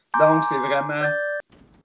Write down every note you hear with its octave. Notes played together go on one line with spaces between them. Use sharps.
G#5 A#5 C6 D6 G6
D5 G6 A6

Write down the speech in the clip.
Donc, c'est vraiment